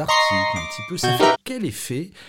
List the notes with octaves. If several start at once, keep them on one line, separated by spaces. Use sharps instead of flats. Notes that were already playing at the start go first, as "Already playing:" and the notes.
D#5 A#5 C6 C#6 A#6 C7
D6
B2 F#4 G6 G#6
D#4 G4 A#4 B4 E5 A#5